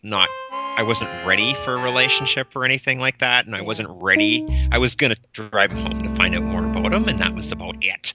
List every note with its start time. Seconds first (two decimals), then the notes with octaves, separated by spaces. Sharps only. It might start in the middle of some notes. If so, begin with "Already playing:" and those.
0.15 C5
0.51 C#4 C6
1.00 G#3 C4 F4
1.39 G#4 D5
1.76 F#3 G#5 A5
1.98 G4 A4
4.16 D#4
4.49 C2
5.66 C2 A3